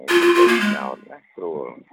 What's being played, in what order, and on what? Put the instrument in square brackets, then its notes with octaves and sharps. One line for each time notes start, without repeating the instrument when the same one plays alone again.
[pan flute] F4
F4
F4
A#3
G#3